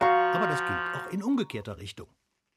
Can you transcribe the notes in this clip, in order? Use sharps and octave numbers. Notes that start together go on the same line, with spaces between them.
F3 F#4 F5 A#5 C#6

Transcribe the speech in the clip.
aber das gilt auch in umgekehrter Richtung.